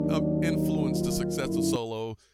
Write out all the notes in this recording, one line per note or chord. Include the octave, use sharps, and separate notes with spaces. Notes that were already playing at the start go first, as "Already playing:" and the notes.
Already playing: D#2 D#3 F#3 D4
D#4
F4
F#2 D3 E4